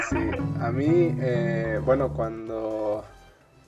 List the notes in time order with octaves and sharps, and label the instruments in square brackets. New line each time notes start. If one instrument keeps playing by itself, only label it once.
[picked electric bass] B1 F2 C#4
G#2 D3 E3 C#4
B2 D3 D#3 B3
D3 F#3
D2